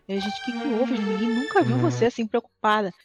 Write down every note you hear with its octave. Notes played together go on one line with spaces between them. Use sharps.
G5
A#3
A4
A6
B2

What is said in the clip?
E a gente, o que que houve? gente? Ninguém nunca viu você assim preocupada.